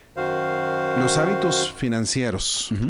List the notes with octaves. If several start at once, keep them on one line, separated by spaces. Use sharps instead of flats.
F#2 D#3 F#4 C5 F5